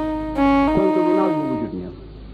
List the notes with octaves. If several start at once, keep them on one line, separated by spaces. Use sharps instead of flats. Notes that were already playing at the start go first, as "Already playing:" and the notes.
Already playing: D#4
C#4
D#4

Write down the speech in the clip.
کنکوبیناژ به وجود میاد.